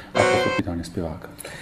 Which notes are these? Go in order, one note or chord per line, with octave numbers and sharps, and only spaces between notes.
B2 F#3 C5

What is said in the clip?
a pochopitelně zpěváka.